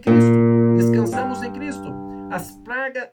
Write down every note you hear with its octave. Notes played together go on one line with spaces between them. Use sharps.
A#2
G2